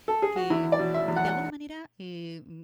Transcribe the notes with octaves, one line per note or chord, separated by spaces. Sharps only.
A4
G#4
F#4
E2 E4
D5
B2
E5
E2
F#5
F#5